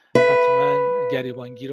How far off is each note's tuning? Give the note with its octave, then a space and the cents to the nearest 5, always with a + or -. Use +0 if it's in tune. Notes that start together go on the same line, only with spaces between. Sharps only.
B4 +0 E5 +30